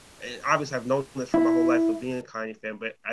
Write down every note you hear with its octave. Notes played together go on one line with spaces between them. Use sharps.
E4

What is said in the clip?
obviously, I've known this for my whole life of being a Kanye fan, but I